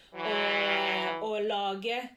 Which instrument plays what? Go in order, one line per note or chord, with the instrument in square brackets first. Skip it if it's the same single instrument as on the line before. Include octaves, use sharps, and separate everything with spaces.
[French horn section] E3 F#3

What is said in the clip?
å, å lage